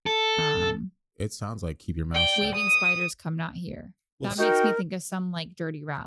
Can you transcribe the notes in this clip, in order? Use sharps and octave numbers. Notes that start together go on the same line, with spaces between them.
A4
D5 G5
D#6
D#4 F#4 A#4 G5